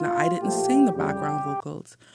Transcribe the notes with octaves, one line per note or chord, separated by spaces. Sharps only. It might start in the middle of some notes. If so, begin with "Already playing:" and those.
Already playing: F4
A#2 F3 A3 G4
F2 C#3 G3 G4